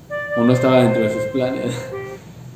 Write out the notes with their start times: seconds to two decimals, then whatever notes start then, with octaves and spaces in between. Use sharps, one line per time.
0.09 D5
0.29 D5
0.48 C5
1.30 C5
1.91 G4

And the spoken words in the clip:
o no estaba dentro de sus planes.